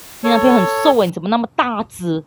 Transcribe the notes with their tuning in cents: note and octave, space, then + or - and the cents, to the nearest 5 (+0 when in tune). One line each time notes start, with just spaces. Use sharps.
A4 +15 C#5 +0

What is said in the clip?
你男朋友很瘦哎，你怎么那么大只？